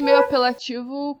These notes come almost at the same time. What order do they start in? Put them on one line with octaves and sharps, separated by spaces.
A5 B4 C#5